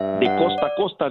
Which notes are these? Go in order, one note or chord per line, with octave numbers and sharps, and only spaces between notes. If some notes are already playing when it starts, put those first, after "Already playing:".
Already playing: G2 E5
F#5
D5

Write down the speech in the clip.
de costa a costa